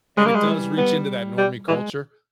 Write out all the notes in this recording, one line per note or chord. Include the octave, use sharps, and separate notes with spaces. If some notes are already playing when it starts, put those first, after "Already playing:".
G3 G#3
A#3
G#3
E3
G3
G3 B3
G3
E3 G#3